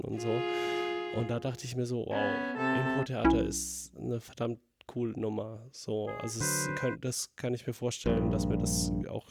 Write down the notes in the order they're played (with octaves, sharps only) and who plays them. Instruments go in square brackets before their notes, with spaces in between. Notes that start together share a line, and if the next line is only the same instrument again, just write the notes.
[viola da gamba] F4 G#4
[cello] B3 C#4
C3 A4
[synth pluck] B1 C#4 E4
[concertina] G#4
[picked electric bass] D3 F#3 [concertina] B4 C5
[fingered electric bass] A#1 G2